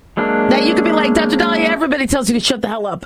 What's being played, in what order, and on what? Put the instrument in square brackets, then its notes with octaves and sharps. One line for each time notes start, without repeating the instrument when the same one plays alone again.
[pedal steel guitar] F#3 G#3 A#3 D4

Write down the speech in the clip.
Now you could be like, Dr. Daliah, everybody tells you to shut the hell up.